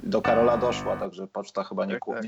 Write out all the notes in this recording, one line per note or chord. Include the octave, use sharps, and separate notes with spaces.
G1 F#5 A6 E7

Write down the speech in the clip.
Do Karola doszła, także poczta chyba nie, tak, tak.